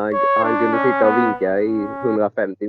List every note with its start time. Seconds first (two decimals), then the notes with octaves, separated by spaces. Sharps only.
0.13 C#5
0.43 D4
0.73 C#4
1.03 B3
1.64 C#4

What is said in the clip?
han, han, kunde sitta och vinka i 150